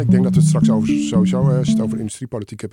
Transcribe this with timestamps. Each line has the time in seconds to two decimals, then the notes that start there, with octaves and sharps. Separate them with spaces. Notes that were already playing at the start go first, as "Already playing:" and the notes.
Already playing: A#2
0.09 F#3
0.36 D#3
0.62 A3
0.89 D4
1.15 F#3
1.42 D3
1.68 A3